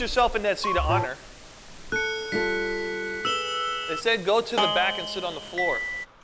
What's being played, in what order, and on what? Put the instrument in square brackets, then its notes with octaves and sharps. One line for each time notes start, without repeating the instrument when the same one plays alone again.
[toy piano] C6 C#6
[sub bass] C#2
[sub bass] A2 [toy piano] F4 C#5 A5
[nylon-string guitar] A4 [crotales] F#6 C#7
[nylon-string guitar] G3 F4 A4 [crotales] B6
[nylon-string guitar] G#4 B4 [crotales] E6 E7 G7
[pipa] G#3 [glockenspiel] F#7 G7
[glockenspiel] B6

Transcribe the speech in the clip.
yourself in that seat of honor. It said, go to the back and sit on the floor.